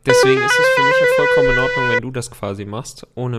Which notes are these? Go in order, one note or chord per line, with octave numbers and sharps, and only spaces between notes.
B4
G4
G#4
B4
C5
B4
C5
B4
C5
B4